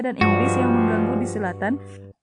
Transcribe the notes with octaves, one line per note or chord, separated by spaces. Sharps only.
G2 F3 G3 G#3 F#4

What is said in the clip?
dan Inggris yang mengganggu di selatan